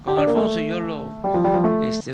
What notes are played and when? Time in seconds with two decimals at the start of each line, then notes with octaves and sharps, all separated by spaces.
0.07 G4
0.17 D4
0.27 A#3
0.36 A3
1.24 G3
1.34 F3
1.44 G3
1.54 F3
1.64 A3